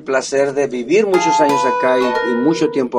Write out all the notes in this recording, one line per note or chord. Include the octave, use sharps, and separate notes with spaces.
G#4 F5 A5
B4
D#5 A5 C#6
A#4